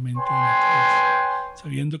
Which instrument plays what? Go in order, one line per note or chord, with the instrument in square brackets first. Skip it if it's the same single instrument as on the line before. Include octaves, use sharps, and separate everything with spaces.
[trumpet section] B4 C#5 G5 G#5 C6